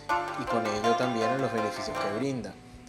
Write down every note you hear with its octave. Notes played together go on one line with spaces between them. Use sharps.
D4 F4 A4
G3
C4 F4
G3
C4 F4
G3
C4 F4
G3
C4 F4
C3
E3 G3 C4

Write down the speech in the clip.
y con ello también en los beneficios que brinda.